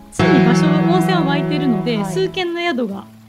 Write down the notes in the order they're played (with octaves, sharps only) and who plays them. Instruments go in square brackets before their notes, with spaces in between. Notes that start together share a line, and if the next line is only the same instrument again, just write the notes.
[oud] E3 [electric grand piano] F#3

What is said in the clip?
常に場所温泉は湧いてるので、はい。数軒の宿が